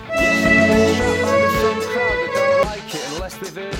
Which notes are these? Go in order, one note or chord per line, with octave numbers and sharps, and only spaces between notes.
F#2 E3 A3 C#4 E4 E5
E5
A4
B4
C#5
A4
B4
C#5